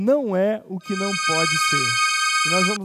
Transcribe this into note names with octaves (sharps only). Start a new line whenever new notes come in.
D#6 G6 C#7 D#7